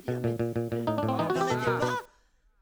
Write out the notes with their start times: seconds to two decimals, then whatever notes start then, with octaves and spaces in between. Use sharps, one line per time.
0.08 B2
0.24 A#2
0.39 A#2
0.56 A#2
0.72 A#2
0.87 A2 D#4
0.98 D4
1.03 A2
1.09 C4
1.19 E3 D#4
1.30 F#4
1.36 E3
1.41 G4
1.50 B2 A4
1.67 B2 A#4
1.82 B2 B4